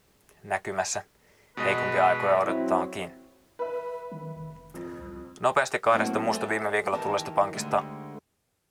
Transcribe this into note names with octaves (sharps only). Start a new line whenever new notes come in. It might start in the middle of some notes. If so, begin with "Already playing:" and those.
B2 G#3 B4 D#5
F#3 C4 E4
B4 E5
D#3
F1
F2
C2
F#3 A3 A#3 C4 E4 F#4
G4 A4 C5 E5 G#5
D#3 E3 D#4 G4 A#4 A5
D2 D3 G#3 G4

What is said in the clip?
näkymässä heikompia aikoja odottaakin. Nopeasti kahdesta muusta viime viikolla tulleesta pankista